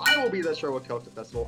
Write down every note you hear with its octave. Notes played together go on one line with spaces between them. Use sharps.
F#6 A#6 D7 F#7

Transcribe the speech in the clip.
I will be at Sherwood Celtic Festival.